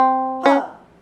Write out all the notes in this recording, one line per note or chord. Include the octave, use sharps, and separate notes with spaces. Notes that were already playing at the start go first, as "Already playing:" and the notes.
Already playing: C4
C#4